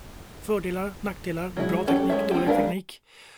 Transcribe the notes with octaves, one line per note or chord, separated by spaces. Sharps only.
F#3 G#3 E4
C#4 F#4 G4 A4 C#5
G#3 C#5 E5
C4 G4
G#3 D4 A#4 B4 F5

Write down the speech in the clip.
fördelar, nackdelar, bra teknik, dålig teknik